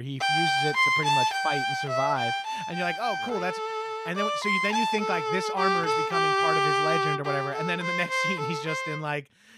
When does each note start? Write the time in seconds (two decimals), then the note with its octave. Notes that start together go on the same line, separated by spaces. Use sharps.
0.21 G5
0.76 C6
1.05 A5
1.33 G5
1.89 E5
2.18 G5
2.46 A5
2.74 G5
3.03 G5
3.31 A4
4.16 D5
4.44 C6
4.72 A5
5.00 A4
5.57 G4
5.85 A4
6.12 G4
7.26 G4
7.54 A4
7.83 C5
8.10 C5
8.39 A4
8.67 C5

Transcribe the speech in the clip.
He uses it to pretty much fight and survive. And you're like oh cool. That's and then so you then you think like this armor is becoming part of his legend or whatever and then in the next scene he's just in like